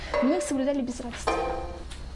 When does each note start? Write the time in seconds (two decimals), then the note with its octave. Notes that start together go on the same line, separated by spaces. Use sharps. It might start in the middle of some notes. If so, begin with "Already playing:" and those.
0.14 C#5 D5
1.27 E3 F3 G5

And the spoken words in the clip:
но мы их соблюдали без радости.